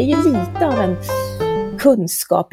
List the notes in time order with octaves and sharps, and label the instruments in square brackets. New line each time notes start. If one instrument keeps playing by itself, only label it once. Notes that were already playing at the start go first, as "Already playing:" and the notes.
Already playing: [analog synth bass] G2
[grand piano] E4
F4
G4
C5
D5
C5
[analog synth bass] E3 [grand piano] A4
[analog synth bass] G3
G3